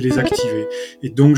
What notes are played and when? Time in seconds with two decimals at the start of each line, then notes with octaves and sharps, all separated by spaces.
0.11 D4
0.18 B3
0.25 E4
0.32 G#4
0.39 B4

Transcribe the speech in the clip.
les activer. Et donc